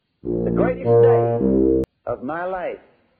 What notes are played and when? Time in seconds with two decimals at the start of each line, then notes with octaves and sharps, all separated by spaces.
0.25 A#1
0.85 A#2
1.39 C2